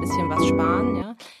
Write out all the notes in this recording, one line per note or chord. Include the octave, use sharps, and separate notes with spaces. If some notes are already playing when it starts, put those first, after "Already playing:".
Already playing: F#2 E3 G3 B3 C#6
B5
F#2 E3 G3 B3 C#6
D6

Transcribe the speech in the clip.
bisschen was sparen, ja.